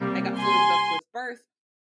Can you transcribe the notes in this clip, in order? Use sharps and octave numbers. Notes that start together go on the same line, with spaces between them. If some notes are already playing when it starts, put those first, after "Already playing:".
Already playing: C3 G3 A#3
G#5 C6